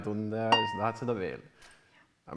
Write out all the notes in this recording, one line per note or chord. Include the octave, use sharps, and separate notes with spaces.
A#5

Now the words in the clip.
tunde sa tahad seda veel. aga